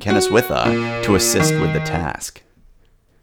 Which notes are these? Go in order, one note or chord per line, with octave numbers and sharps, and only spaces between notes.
F#4
A#2
D#3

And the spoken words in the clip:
Kenniswitha, to assist with the task.